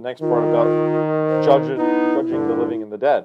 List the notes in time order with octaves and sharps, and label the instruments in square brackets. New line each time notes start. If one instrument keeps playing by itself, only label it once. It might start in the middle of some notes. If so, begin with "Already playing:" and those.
[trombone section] D#3 [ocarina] F4
[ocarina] C5
[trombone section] B3 D#4 [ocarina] E4
[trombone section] G2 D3